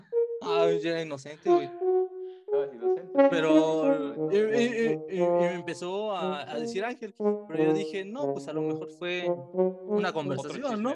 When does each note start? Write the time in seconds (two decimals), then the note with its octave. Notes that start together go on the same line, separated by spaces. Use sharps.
0.13 A#4
0.46 G#4
1.47 F4
1.81 F#4
2.49 G#4
2.82 F#4
3.16 C#4
3.50 D#4
3.83 C#4
4.17 D#3
4.50 C#3
4.84 D#3
5.18 F3
6.20 F#3
6.53 A#3
7.20 G#3
7.54 D#3
8.20 C#3
8.54 D#3
9.22 F3
9.55 F#3
9.89 G#3
10.23 F#3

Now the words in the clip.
Ah, yo era inocente, güey. Estabas inocente. sí, pero sí, sí, sobre y, todo. y- y- y me empezó a, a decir Ángel, pero yo dije, no, pues a lo mejor fue una conversación, ¿no?